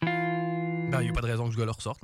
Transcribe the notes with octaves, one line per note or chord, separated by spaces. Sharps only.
E3 F4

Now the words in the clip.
Ben, il n'y a pas de raison que ce gars-là ressorte.